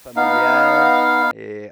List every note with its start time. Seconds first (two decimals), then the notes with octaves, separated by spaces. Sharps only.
0.16 B3 D#4 F5